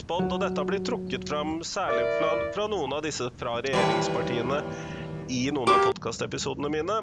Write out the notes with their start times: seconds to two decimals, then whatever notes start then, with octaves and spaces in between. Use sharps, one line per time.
0.19 F#3
1.88 E4 A#4 D5
3.73 D#2 E3 G3 C4 B4
5.67 A#3 G4 D6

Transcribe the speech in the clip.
spådd. Og dette har blitt trukket fram særlig fra, fra noen av disse fra regjeringspartiene i noen av podkastepisodene mine.